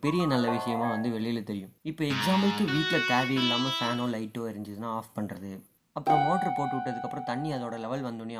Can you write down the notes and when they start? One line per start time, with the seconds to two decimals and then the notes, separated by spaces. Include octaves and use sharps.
0.03 B5 C#6
0.20 D#6
0.32 D#4 C5 E5
0.46 C#5 D#5 F#5 A5 C6 C#6
0.67 F5 F#5 B5
0.81 E4 D5 G5
2.10 G#2
2.68 F#4
3.37 E4
6.07 F#5 G5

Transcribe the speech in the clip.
பெரிய நல்ல விஷயமா வந்து வெளியில் தெரியும். இப்போ எக்ஸாம்பிளுக்கு வீட்டில் தேவையில்லாமல் ஃபேனோ லைட்டோ எரிஞ்சுதுன்னா ஆஃப் பண்ணுறது அப்புறம் மோட்ரு போட்டு விட்டதுக்கப்புறம் தண்ணி அதோட லெவல் வந்தோடனே